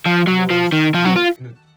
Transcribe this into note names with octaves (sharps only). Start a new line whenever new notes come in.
F3
F#3
F3
D#3
F3
F#3
F4